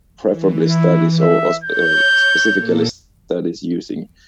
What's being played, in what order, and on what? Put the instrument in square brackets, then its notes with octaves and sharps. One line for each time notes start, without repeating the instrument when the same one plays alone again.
[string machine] E3
[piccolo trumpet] E4
E5
[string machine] C#5 [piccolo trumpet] G6
[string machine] A#2 A#3 A4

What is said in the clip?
preferably studies or, or uh, specifically studies using